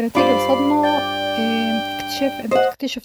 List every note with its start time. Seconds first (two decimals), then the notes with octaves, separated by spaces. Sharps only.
0.15 G2 D4 F4 C5 B5 D6 C7
0.83 D5 G5
2.51 C5 D#5 F#5